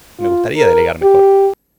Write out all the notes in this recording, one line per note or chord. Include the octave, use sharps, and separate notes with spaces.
F4
A#4
G4